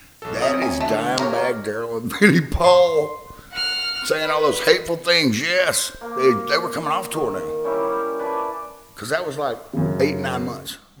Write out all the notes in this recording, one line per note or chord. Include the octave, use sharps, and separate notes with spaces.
B1 A4
C4 C#4 D#5
G#5
D3 A3 A5
A#3 G4 A#4 C#5
C6
F#5 F6
B4
C5
A#3
D#3
G3 C#4 E4 G4
B4 D5 G#5 A5
F#2 C#3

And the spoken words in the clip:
That is Dimebag Darrell and Vinnie Paul saying all those hateful things. Yes, they, they were coming off tour now. Because that was like eight, nine months